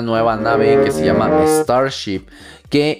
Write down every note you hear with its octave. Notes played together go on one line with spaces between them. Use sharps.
D#2
D#2
C#3
D#2
D#2
F2
D#3